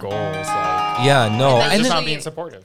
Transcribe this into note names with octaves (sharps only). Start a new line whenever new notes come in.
D#3
G5
G#4
F#3
A#4
B3
A#3
B3
G#5